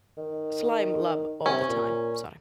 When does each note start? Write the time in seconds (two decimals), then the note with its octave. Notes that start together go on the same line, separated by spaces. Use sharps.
0.17 D#3
1.46 C3 C#4
1.68 A#2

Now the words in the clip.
slime love all the time. Sorry.